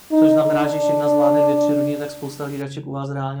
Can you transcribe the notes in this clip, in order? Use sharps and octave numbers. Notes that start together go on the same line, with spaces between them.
D#4
D4